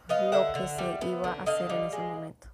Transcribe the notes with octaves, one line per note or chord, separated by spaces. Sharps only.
B3 D#5 F5
D3 E5 F#5
D3
G3
B3
D3
D3 D#5 F5
G3
G#3